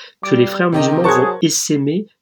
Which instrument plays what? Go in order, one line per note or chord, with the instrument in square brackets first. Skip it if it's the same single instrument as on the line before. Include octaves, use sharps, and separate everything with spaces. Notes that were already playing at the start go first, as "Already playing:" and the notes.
[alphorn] G3 [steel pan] D6
[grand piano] C3 G4 D#5 [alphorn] D#3
[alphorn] F#3 [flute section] G#4 [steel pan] A#4 C5 C#6 [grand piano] A5 F#6 G#6